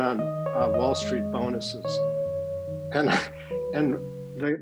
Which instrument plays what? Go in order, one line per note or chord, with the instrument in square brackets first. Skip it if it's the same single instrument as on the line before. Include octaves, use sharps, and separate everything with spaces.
[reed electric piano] D#3 D#5
C#5
F2
D#5
G#3
A#2
D#3 C#5
F#2
D#3
D#2
F#3 B4
C#3